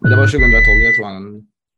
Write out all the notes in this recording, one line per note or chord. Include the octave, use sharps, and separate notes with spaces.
G#2 F#6
D#1 B6